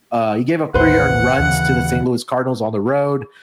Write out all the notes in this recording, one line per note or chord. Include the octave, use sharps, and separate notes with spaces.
A1 D#2 A2 B4 C5 F#5
D#2 C#3 E3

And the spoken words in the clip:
Uh, he gave up three earned runs to the St. Louis Cardinals on the road,